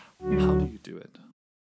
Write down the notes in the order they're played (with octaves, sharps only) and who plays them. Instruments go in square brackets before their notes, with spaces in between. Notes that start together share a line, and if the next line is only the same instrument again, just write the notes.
[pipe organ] D2 D3 F#3 F#4